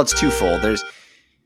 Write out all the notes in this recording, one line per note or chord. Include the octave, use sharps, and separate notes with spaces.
B1 G4 A#4 F6 F#6 D7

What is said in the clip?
it's twofold. There's